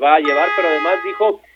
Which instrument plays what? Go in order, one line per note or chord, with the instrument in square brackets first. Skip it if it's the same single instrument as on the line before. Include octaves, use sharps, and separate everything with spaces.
[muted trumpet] G#4 [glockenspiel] D#6 B6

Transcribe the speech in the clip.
va a llevar, pero además dijo